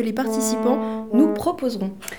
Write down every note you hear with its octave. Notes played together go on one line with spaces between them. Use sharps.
A3
G#3